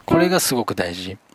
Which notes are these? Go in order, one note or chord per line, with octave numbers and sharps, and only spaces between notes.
E4